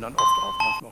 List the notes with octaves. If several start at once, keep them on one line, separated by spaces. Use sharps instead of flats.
C6
A5